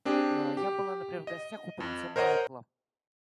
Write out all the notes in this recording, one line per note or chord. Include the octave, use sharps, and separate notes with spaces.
C4 D4 G4 G#4
G4
D#5
F2
A#4 C5 C#5 D#5 F#5